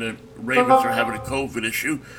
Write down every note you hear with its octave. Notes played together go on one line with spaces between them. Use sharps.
B3
C4